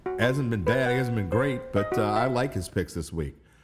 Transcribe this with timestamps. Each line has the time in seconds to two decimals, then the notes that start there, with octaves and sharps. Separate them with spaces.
0.06 F#4
0.22 C6
0.67 B4
0.86 F#5
1.32 C5
1.76 D#5
1.92 F#4
2.16 E5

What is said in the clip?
hasn't been bad. He hasn't been great, but uh, I like his picks this week.